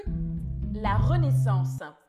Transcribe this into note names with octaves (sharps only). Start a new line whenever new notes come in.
E3
C2
G#3
G#1
C3